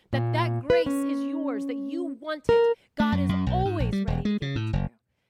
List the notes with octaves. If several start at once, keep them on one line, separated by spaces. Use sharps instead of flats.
A#2
B4
C#4
A#4
A3
F#2
F#2
B1
G#2
A#1
G3
E1
G#3
C#3
A2
F#1